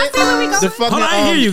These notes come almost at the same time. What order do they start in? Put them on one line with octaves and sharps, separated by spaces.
C5 D4 F#4 A4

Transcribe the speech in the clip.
I see where we going. The fucking, Hold on, I didn't hear um, you.